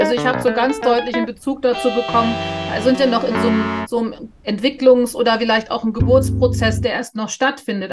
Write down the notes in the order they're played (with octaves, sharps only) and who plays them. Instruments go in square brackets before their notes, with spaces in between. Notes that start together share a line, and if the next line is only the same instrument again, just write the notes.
[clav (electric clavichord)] D#4
D3
B1
A3
A4
A#3
G#5
E4
[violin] G4 E5
[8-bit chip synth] F#2 E3
F#3
[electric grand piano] F#2 A3
[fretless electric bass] D2 G2 D3 C4